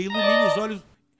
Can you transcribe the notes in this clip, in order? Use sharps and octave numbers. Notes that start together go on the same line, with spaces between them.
D5 D#5 A5 A#5